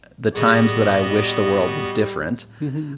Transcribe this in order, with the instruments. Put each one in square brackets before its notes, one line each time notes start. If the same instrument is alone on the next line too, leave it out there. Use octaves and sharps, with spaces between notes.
[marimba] A2 G#4 [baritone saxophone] G3 [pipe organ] B3 F#4 [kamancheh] D5 D#5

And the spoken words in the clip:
the times that i wish the world was different mm-hmm.